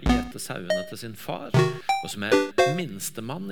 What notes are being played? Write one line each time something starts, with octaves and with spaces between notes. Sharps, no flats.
A1 B3
D#5
C3 D#3 F#4
G5
D4 G4 B4
F#4 C5 F5